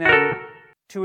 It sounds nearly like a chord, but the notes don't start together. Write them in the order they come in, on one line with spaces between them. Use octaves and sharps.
F#4 A#4 A4